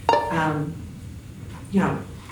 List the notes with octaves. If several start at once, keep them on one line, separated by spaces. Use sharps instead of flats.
D5 A#5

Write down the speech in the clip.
um, you know,